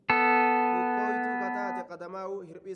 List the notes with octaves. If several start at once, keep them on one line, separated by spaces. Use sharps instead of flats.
B3 A4